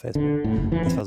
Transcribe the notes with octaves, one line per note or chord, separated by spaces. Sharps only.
D3
A2
F#1
E3
C4